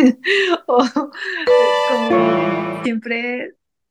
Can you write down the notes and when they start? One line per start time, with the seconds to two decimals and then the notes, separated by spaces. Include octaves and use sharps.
1.47 B4 D5 A5 B5
2.10 A2 E3 G3 F4 C#5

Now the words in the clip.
o eh, como siempre